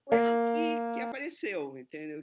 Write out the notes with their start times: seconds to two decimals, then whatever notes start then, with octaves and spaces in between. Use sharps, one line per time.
0.12 A#3